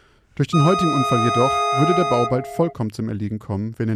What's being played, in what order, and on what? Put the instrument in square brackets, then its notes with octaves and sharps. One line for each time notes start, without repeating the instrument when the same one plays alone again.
[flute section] G#4 E5 F5 [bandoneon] D#6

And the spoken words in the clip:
Durch den heutigen Unfall jedoch würde der Bau bald vollkommen zum Erliegen kommen, wenn er